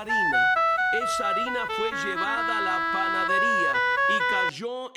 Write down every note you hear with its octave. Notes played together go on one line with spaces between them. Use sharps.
A5
F#5
E5
F#5
E5
E5
B4
A4
C#4
E4
C#4
E4
C#5
B4
C#5
B4